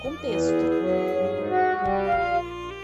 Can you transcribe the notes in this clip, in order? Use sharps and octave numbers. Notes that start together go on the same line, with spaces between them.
E2
F#3
G2
G#2
F#4
G3
F5